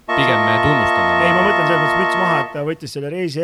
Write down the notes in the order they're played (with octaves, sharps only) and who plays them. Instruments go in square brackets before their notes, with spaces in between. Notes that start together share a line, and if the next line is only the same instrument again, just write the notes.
[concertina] A#3 F4 D#5 E5 A5 C#6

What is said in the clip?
pigem me tunnustame, ei, ma mõtlen selles mõttes müts maha, et ta võttis selle reisi